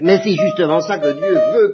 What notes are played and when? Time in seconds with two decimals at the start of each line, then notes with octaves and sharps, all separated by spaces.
0.06 E5
0.38 D#5
0.70 D#5
1.03 D5
1.22 D5
1.35 D#5